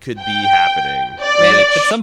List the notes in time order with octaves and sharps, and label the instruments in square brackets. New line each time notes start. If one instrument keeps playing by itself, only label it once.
[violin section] G5
D5